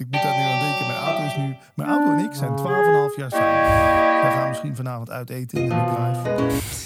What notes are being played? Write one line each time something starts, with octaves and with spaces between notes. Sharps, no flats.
F#3 G4 D5 G5 A5
E5 D6
D4
C#3
G#4
G3 A#3 E4 G4 C#5 D#5
F4 D#5
B2 F3 F4
G#3 B3 D#5
A#2 C#4 E4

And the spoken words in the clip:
Ik moet daar nu aan denken. Mijn auto is nu. Mijn auto en ik zijn 12,5 jaar samen. Dus we gaan misschien vanavond uit eten in de McDrive.